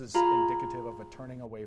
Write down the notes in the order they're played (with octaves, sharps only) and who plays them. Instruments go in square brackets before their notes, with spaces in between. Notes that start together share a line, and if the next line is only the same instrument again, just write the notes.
[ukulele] F4 G#4 A#5 B5